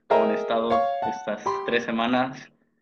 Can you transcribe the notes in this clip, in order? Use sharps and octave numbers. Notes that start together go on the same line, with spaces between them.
G#4 A#4 D#5 E5 G5 A#5
C#5 F5 C#6
F#5 A5
G4 B5 C6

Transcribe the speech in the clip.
¿Cómo han estado estas tres semanas